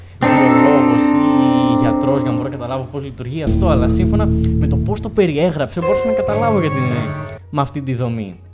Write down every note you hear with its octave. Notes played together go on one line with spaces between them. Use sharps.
C4 D4 D#4 A4
D#1 A2
F#3 C5
G#2 D3 G3 C#5
D#3 G#3 A3